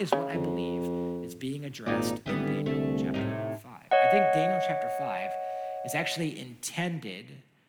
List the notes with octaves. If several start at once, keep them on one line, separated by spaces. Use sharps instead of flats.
C#3
F2
G#1 D#2 A#2 D#4 D5
G#1 D3 E3 G3 B3
C2 A3
A2 C3 D#4
C#5 D#5 F#5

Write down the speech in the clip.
is what I believe is being addressed in Daniel chapter 5. I think Daniel chapter 5 is actually intended